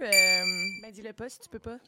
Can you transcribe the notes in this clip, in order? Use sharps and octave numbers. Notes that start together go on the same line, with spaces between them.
D7